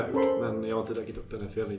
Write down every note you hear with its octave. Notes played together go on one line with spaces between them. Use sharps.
C#4 A4 A#4 C5 B5 C6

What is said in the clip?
har jag gjort. Men jag har inte dragit upp henne för jag vill